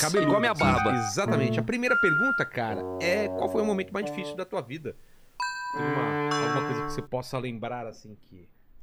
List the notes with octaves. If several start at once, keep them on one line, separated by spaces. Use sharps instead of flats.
D#5
C2 G2 E3 F6 C#7
F#5 G5 D#6
A#2 A3
F6
F#2
D3
B5 G6
D3
C#6 E6 G6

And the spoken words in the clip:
Cabeludas. Igual a minha barba. Exatamente. A primeira pergunta, cara, é qual foi o momento mais difícil da tua vida? Teve uma alguma coisa que você possa lembrar assim que